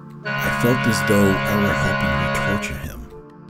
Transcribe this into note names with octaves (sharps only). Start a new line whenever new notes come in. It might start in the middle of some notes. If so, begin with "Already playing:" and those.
C#3 G#3 C#5 F#6